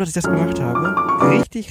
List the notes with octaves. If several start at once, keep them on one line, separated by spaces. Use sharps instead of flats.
F#2 F3 A3 C#4 F6
D6
F6
D6
C#6
C#3 F#3 B3 D4 D6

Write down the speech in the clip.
dass ich das gemacht habe. Richtig,